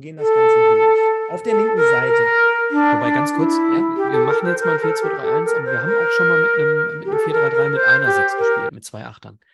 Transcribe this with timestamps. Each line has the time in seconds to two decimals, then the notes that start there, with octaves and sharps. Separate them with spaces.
0.19 A4
1.46 A4
1.77 A#4
2.08 A#4
2.71 D4
3.02 D4
3.34 E4
3.96 G4
4.13 A4
4.28 A#4
4.44 C5
4.61 A#4
4.81 A4
5.01 G4
5.22 A4
5.45 A#4
5.66 C5
5.85 A#4
7.05 G4
7.13 A4
7.32 A#4
7.53 A#4
7.75 C5
8.06 G4
8.38 A#4